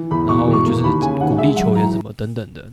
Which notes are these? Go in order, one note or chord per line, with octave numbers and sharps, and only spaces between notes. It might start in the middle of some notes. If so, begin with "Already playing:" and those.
Already playing: E3
E2 B5
B2 C#6
E2
C#6
A#3
D#2 B5
C#3 G#5
D#2 F#5
G#3 E5
F#2 F#5
E3 A#5